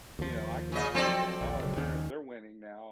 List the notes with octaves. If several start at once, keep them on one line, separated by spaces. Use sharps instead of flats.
D#2 F3
A#2 C#3 D#5
F3 F#3 C4 A4 D5
A#1 D#2
E1 C#3 F#3
D#2 D#3 C#4